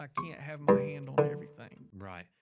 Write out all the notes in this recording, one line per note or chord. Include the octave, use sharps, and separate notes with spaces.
C#6
G2
D3